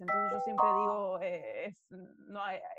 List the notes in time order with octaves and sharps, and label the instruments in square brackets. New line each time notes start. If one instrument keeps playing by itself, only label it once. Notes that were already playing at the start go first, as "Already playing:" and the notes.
[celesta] D#5 G5 E6 B6
B4 G5
D#5 F#5 A#5 C6 C#6 D#6
A5